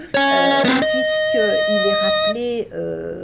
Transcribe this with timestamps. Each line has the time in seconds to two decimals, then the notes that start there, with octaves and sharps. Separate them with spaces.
0.15 C#5 G#5
0.65 B3 C4
0.82 D#5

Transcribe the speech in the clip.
euh, puisqu'il est rappelé